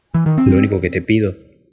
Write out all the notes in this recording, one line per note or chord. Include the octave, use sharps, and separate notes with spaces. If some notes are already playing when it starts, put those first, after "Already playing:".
E3
D#3
C4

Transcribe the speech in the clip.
Lo único que te pido